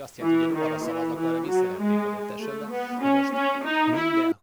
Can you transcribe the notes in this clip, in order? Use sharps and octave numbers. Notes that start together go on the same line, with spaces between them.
E3
D#3
E3
E3
F#3
G#3
A3
B3
C#4
C#4
D#4
E4